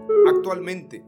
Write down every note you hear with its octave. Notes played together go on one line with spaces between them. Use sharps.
A4
G#4
F#4